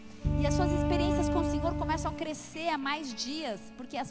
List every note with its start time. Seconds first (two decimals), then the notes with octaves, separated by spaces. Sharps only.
0.25 G1 D2 D4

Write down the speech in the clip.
E as suas experiências com o Senhor começam a crescer a mais dias, porque as